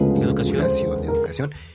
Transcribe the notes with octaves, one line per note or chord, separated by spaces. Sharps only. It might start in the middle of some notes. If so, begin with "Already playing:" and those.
Already playing: D2 C#3 F3 G#3 B3
C5
A#4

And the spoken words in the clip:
¿Educación? de educación,